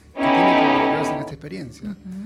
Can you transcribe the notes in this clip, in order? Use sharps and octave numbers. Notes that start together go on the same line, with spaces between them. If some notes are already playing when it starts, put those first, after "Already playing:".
B3 C#4 D#4 E4 G4 A4